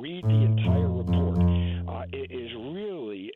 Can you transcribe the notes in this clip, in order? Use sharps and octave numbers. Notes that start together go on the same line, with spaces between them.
A2
F2
F2
F2